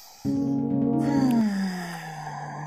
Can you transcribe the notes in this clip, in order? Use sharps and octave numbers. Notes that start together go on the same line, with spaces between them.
C#3 G#3 C#4
A#3
C#4
A#3
C#3 G#3 C#4
A#3
D#4
C#4
C#3 G#3